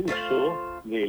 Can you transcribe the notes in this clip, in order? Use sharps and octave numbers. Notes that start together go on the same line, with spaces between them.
A3 F4 C5 F5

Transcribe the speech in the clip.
uso de